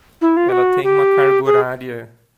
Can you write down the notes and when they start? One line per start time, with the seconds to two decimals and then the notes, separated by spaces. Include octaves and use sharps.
0.21 E4
0.37 F4
0.49 G4
0.52 F#4
0.84 G4
1.46 G#4